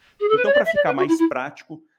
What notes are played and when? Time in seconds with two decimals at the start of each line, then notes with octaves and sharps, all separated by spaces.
0.20 G#4
0.28 A4
0.36 B4
0.45 C#5
0.53 D5
0.65 E5
0.75 D5
0.86 B4
0.97 F#4
1.08 E4
1.18 E4